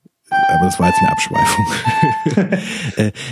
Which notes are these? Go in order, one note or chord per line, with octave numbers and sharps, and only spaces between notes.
G5
A5
A#5
A5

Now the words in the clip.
aber das war jetzt eine Abschweifung. äh,